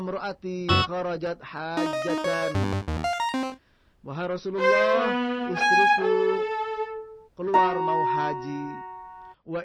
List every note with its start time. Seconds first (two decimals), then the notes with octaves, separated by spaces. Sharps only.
0.69 C#2 F#2 F#3 B3 F#4 E6
1.77 D#4
1.93 D#5
2.09 D#4
2.24 C#5
2.55 G2
2.88 D#2
3.04 F5
3.20 A#5
3.34 C4
4.59 C5
4.98 B3
5.57 G#5
6.03 A4
7.54 F#4 A#5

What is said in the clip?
mar'ati kharajat hajatan." Wahai Rasulullah, istriku keluar mau haji. Wa